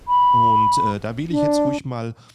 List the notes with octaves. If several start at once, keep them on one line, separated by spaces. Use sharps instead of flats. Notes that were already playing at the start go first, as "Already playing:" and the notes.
B5
D4